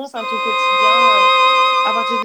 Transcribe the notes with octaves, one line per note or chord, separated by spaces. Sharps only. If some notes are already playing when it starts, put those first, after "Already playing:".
C5 D#6